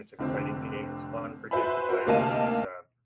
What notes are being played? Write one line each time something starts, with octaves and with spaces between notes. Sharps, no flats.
F1 D3 C4
F#4 B4 C5 E5 G#5 B5
F#4 A#4 C5
D2 C3 A#3 D#4 A5 D#7